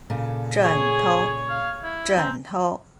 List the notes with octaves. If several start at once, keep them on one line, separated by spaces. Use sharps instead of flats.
A#2 C#3 A4
G#4 C#5
F5
E4
C4 C#4 A#5